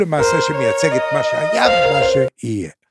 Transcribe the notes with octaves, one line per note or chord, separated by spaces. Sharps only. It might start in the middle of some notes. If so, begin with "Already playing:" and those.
A#4 C5
C#5
D#5
C5 F5
A#4
C5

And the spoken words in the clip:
למעשה שמייצג את מה שהיה ומה שיהיה.